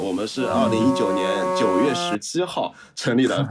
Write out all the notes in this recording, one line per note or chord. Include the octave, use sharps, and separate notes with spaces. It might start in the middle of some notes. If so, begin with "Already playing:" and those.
F#3
F#3
F3